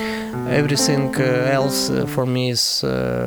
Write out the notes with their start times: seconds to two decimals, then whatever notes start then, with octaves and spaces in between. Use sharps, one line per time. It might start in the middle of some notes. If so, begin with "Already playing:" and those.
Already playing: A3
0.33 B2
0.74 A3 C4
1.16 D3
1.58 G3 C4
2.00 D3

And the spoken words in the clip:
everything uh, else uh, for me is